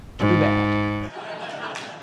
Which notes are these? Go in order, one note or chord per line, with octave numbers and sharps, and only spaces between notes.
G#2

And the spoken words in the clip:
too bad.